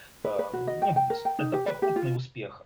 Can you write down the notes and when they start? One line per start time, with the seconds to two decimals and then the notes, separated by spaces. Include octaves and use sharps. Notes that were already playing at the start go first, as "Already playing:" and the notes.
0.25 B4
0.39 B4
0.53 F#4
0.67 D#5
0.82 G5
0.96 G5
1.10 A#4
1.25 G5
1.39 D#4
1.53 G4
1.68 B4
1.82 G4
1.96 F4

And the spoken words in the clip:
Э, ну, это попутный успех.